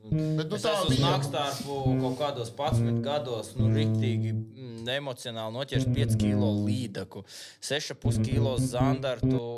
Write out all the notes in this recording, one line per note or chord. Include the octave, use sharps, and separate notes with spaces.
D#3
C3
C#3
C3
A#2
A2
C3
B2
A#2
A2
G#2
A#2
A2
B2
A#2
C3
C3
C3